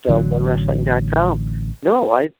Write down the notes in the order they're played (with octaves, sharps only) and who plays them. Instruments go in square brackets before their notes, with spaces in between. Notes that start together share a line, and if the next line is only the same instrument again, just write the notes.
[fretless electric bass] A1 D3 F#3 D4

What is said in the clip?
uh, OneWrestling.com. No, I